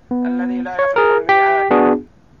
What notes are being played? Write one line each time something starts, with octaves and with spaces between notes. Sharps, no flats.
B3
C#5
G#4 A#4
G4 G5 B6
B3 D4 F#4 G#4